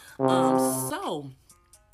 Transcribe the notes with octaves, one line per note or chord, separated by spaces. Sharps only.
C3